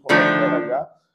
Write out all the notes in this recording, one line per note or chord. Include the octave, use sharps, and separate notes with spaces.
D3 D#3 F3 A3 D4